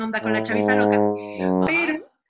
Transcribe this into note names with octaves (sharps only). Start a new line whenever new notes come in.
A2
G#2
F#2